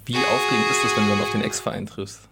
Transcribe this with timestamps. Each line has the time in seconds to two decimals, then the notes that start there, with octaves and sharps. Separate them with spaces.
0.14 F#4 G#4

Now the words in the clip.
Wie aufregend ist es, wenn du dann auf den Ex-Verein triffst?